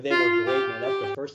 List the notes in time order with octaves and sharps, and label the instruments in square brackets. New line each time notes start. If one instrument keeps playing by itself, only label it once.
[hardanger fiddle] F4
G4
G4